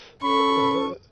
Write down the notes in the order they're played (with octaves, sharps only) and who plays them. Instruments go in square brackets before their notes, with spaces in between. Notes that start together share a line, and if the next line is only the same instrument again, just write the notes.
[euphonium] C#4 [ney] A4 [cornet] B5 [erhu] C#6